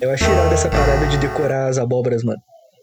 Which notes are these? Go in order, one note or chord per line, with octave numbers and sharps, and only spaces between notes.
E2 D#3 A3
A1 A2 C#3 F#3